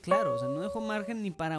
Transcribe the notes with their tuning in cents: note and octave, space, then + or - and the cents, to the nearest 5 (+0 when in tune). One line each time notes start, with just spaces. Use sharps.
C#5 +20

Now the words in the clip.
claro. O sea, no dejó margen ni para